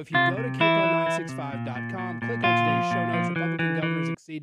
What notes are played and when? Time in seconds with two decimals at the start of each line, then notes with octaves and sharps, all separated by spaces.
0.14 C3 F4
0.37 C3
0.60 E3 E4
0.83 E3
1.06 E3
1.29 C3
1.53 A#2
1.76 A#2
1.98 A#2
2.22 A#2
2.44 A#2 F4
2.67 F3
2.91 A#2
3.14 F3
3.36 E3
3.59 E3
3.83 E3